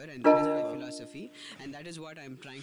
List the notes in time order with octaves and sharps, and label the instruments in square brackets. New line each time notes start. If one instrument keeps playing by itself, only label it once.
[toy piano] D4 F4 A#4 D#5 A5